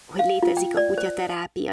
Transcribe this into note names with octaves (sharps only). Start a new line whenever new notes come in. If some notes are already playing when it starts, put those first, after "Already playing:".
F5
F4
G5
D5
C5